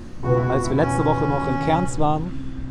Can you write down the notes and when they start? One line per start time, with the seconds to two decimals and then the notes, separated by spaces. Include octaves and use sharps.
0.23 C#2 B2 B3 F#4
0.36 E4
0.42 F#4
0.62 E4
0.76 E4
0.82 C#4
1.01 C#4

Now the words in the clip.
Als wir letzte Woche noch in Kerns waren,